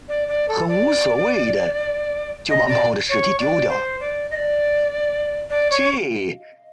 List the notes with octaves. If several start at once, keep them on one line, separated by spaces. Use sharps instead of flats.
D5
D5
A4
D5
D#5
D5
C#5
D5
C5
D5
D#5
D5
D5
C#5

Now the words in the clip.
很无所谓的就把猫的尸体丢掉了。这